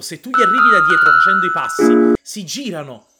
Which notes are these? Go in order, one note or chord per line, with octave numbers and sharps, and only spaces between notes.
E6 F#6
D#6 F6
F#6
F6
E6 F#6
A#3 D4 F4 G#4